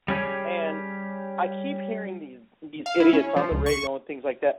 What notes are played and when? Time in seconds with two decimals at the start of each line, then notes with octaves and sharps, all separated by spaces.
0.08 G3 C#4 G4 G#4
2.86 F5
3.00 E4
3.13 C#4
3.36 F3
3.51 C#2
3.66 C#6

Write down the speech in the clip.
And I keep hearing these these idiots on the radio and things like that.